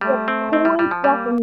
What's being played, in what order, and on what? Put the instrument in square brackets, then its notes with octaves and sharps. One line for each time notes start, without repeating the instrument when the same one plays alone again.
[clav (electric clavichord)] G3 [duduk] A3
[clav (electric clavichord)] C4
C4
G3
G3
F3
[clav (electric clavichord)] G3 [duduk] A#3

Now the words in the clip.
jetzt Kohl sagt, dann